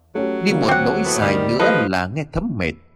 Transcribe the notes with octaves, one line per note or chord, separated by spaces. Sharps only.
F#3 A3 C#4 G4
D3 G3 A#3
D#1 C4 F#5 D6
A2 A3 B3
D2 D#3 G3
E3 F3 G3 A3 A4 B4 D#5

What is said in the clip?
Đi một đỗi dài nữa là nghe thấm mệt,